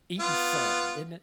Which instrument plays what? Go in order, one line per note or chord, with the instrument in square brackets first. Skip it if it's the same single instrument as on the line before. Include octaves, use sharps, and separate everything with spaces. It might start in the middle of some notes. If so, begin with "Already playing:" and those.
[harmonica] B3 F4